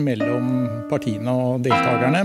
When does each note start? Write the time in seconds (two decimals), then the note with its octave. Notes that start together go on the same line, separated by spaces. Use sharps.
0.20 D4 D#5
1.70 E3 A#3 C4 F5 G5 B5 E6